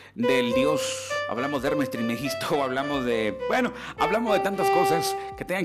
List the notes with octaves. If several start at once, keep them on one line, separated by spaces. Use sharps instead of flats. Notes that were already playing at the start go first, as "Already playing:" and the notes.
B4
C5
D5
D5
C5
D5
E5
E5
D5
C5
B4
A4
G4
G4